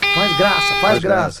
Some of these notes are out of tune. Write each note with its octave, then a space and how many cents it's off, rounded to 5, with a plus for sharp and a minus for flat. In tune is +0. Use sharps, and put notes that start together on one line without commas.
G4 +45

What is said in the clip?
Faz graça, faz, Faz graça.